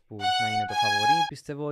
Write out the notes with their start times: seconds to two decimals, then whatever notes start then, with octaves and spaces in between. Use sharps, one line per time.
0.22 F#5
0.72 G#5